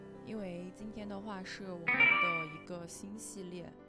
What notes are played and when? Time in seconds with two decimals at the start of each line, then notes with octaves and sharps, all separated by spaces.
1.88 B3
1.94 C4
2.00 A#4
2.06 E4
2.12 D5